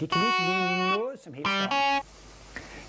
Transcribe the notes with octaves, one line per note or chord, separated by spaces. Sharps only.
F#4
G3
C#4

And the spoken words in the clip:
Det kan vi ikke vide noget som helst om.